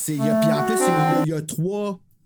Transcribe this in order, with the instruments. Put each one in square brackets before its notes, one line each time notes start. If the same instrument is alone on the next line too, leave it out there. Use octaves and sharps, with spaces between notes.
[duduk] A3
F#4
[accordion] C4 [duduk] D4
[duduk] D3
D4